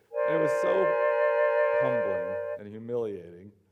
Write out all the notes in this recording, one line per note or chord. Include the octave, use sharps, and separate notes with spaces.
A#4 C5 D5 G#5